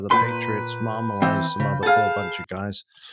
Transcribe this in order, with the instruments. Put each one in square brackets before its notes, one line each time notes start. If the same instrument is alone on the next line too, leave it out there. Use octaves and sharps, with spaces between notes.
[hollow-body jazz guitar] A#2 C6 [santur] B4 G5
[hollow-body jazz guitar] E3 C4 [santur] G5
[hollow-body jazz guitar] C#3
[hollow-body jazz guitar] G#4 A4 [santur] F5 A5